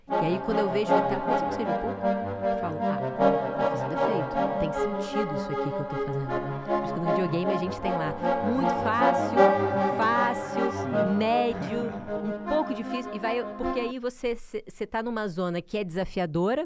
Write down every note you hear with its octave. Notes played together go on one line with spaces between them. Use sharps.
F3 G#3 C#4
C3
F3 G#3 C#4
C3
F3 G#3 C#4
C3
F3 G#3 C#4
G2
G3 A#3
G2
G3 A#3
G2
G3 A#3
G2
G3 A#3
C3
D#3 G3 A#3 C#4
C3
D#3 G3 A#3 C#4
C3
D#3 G3 A#3 C#4
C3
D#3 G3 A#3 C#4
G3
C#4 G#4
G3
C#4 G#4
G3
C#4 G#4
G3
C#4 G#4
C#3
G#3 C#4 F4
C#3
G#3 C#4 F4
C#3
G#3 C#4 F4
C#3
G#3 C#4 F4
G2
F3 A#3 C#4
G2
F3 A#3 C#4
G2
F3 A#3 C#4
G2
F3 A#3 C#4
G#2
G3 C#4 G4
G#2
G3 C#4 G4
G#2
G3 C#4 G4
G#2
G3 C#4 G4
G2
D#3 G#3
G2
D#3 G#3
G2
D#3 G#3
G2
D#3 G#3
G#3
C4 F4
G#3
C4 F4
G#3
C4 F4
G#3
C4 F4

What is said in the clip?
E aí, quando eu vejo que está, mesmo que seja pouco, eu falo, ah, está fazendo efeito tem sentido isso aqui que eu estou fazendo, né? Por isso que no videogame a gente tem lá muito fácil, fácil, médio, um pouco difícil e vai porque aí você você tá numa zona que é desafiadora,